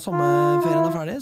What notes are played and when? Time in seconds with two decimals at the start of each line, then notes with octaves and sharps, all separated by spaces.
0.12 F4
0.62 E4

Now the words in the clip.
sommerferien er ferdig,